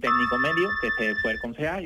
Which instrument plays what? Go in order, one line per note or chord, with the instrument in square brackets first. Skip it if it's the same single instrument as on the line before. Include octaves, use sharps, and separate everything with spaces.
[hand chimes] C#6 D#6 E6 [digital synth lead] A6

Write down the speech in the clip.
técnico medio que se fue el concejal